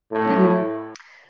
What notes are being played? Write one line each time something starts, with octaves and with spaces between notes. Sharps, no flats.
A2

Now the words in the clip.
Mm.